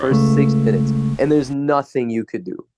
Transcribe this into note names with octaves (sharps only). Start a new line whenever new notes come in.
C#2 A3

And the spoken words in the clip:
first six minutes. And there's nothing you could do.